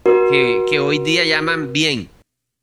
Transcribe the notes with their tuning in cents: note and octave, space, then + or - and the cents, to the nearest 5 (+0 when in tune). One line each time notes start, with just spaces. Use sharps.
F#4 +0 A#4 +35